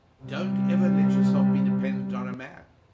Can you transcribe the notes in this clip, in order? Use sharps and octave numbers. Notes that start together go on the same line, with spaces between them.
C3 G3